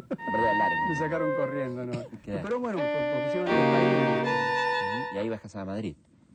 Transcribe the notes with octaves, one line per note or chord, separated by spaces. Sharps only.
A#5
C5
D4
C#3 A#3 D#4 F#4 G4
B4 A5 A#5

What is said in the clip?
La verdad largo. me ¿no? sacaron corriendo, ¿no? Claro. Pero bueno, me pro- propusieron el de Jairo me gustó mucho. Y ahí bajas a Madrid.